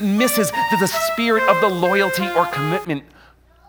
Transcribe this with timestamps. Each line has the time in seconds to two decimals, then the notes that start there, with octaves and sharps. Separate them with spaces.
0.17 D5
0.53 A#5
0.94 E5
1.35 C5
1.82 C5
2.20 F4
2.52 G#4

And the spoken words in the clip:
misses the spirit of the loyalty or commitment